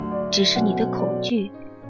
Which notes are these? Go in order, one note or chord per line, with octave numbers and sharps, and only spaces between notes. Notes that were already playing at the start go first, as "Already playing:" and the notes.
Already playing: D2 D3 F#3
D5
B2 F#3 C#4 F#5
D5